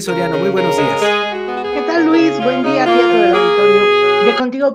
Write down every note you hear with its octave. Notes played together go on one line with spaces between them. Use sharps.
C#3 A#4
C#3
C#3 A#4
G#3
G#3 G#4
G#3
F#4
B3
F#4
G#4
B3
C#3 A#4
A#4
C#3 G#4
C#3 F4
C#3 D#4
A#3 F4
F3
A#3 G#4
C#3
B2
F#3